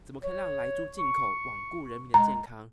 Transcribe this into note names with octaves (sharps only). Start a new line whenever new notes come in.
C#5
C#6
G#3 A#5